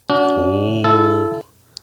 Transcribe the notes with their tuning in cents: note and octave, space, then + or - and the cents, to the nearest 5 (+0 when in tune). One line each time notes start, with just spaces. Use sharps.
D4 -45 F#4 +0
E4 +35 A4 -15